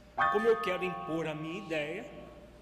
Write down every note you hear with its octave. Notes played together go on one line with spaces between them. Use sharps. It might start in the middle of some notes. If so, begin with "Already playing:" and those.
F5 G5 C#6 D#6 G6 A6